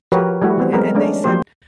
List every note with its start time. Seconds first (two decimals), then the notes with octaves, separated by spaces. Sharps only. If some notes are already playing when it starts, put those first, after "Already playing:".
0.12 F3 F#4 G4 A#4 B4 C#5
0.42 G3 A3 E4 F#4 G4
0.57 E3 B3 C4
0.73 F#3 G#3 B3 C4 A#4
0.95 G#3 A3 C#4 D4
1.24 F3 F#3 A#3 G4 C5